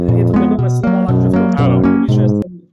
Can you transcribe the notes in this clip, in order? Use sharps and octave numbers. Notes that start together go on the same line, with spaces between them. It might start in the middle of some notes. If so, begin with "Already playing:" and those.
Already playing: F2
A#2
G#3 B3
B2
F#3 A#3
F#2 B2
F#3 A#3
F#2 B2
A#3 C#4
G#2 B2